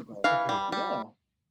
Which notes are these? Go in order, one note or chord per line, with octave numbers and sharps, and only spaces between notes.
E3 F5
G3
G3